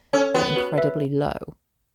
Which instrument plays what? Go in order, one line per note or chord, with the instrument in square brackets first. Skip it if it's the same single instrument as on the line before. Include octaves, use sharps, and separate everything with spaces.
[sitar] C#4 [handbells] A4 C#5
[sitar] B3 [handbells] F#4 B4
[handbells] F#4 B4
B4 E5